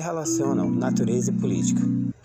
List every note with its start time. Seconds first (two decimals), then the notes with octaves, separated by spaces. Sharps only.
0.25 B2 E4
0.44 F#3 A3 C#4
0.64 B2 B3
0.84 F#3 A3
1.03 B2
1.22 F#3 A3
1.42 B2 C#4
1.55 B3
1.62 F#3 A3
1.68 B3
1.81 B2 C#4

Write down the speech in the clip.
relacionam natureza e política.